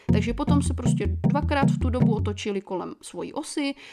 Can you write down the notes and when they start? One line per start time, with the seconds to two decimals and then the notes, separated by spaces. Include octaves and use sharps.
0.09 F2 C3 F3 A#3
0.29 G1
0.47 F2 C3 F3 A#3
0.66 E2
0.86 C#3 E3 G3 A#3
1.05 E2
1.24 C#3 E3 G3 A#3
1.42 E2
1.62 C#3 E3 G3 A#3
1.81 E2
2.00 C#3 E3 G3 A#3
2.19 F#2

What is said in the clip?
Takže potom se prostě dvakrát v tu dobu otočili kolem svojí osy